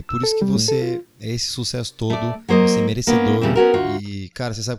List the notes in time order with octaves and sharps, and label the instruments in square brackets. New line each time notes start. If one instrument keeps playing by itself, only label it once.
[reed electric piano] E6
A4
G3
A2
A4
F4
[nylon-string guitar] A3 D5
F#3 A#3 C5 D5 D#5
A#3 B3 C#4 D4
E2 C#3 G3 C4
B3 C#4 F#4 A#4
D2 F4 F#4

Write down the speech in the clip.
Por isso que você é esse sucesso todo, você é merecedor e, cara, você sabe